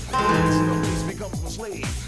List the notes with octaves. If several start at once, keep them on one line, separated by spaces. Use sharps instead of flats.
C4
G#3
A3
E3
G#2